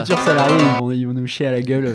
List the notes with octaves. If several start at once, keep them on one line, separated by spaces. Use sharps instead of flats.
B3
B2 C4
D4
B2
C4
A3
C4
B2 B3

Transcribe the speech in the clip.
futurs salariés, ils vont, ils vont nous chier à la gueule.